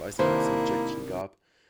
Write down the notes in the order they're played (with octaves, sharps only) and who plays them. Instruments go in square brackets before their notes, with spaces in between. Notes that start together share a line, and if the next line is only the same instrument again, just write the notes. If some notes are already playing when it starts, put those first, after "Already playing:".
[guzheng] C3 D#3 D4 [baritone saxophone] A#3 [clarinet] E4 [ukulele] C5